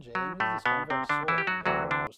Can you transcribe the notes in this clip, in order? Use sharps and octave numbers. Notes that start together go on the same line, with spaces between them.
F#3
A2 A3
B2 B3
C3 C4
D3 D4
E3 E4
G4
F#3 F#4
D2 C3 E3 F#3 F#4
D3 D4